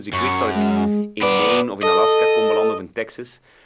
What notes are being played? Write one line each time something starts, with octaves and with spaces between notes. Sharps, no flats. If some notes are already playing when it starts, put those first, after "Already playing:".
F#2 C#6
G#3
B3 B4 D5
A4 D#5